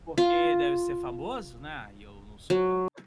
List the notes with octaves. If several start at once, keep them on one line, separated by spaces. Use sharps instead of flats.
F4
F#3